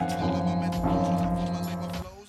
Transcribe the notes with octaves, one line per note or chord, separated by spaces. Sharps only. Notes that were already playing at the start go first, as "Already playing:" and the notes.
Already playing: G#1 F#2 F3 F5 F#5 G#5
G#1 F#2 F3
G#1 F#2 F3